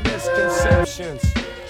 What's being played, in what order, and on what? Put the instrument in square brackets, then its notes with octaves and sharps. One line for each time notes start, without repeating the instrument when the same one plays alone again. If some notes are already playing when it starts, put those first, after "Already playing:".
[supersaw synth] E3 F4 [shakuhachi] C5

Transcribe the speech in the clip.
misconceptions,